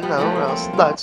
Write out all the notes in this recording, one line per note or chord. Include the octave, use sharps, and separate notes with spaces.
F3 G3 B3
E3 F3 G3 A3
A#3
C4 C#5
G#2 F4